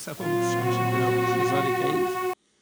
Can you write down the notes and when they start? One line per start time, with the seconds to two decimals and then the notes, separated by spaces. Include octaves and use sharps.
0.21 A#2 F#3 C4 F4
0.65 F#4
1.97 F#4